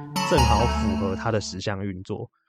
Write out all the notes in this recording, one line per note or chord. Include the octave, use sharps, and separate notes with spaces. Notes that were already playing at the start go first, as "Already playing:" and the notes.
Already playing: D3
F#3 A5 B5
D2 G#5 A#5
A3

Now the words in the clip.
正好符合他的十项运作。